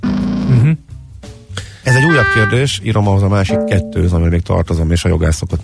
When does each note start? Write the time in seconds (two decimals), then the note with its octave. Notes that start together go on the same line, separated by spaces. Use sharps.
0.04 A1 G3 B3
1.89 A5
2.09 G4
3.49 A3 A4 D5